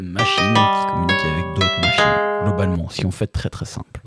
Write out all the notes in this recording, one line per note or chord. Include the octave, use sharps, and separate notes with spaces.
G4
D#5
G3
C#5
E5
F5
G#3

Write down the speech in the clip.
machines qui communiquent avec d'autres machines, globalement, si on fait très très simple.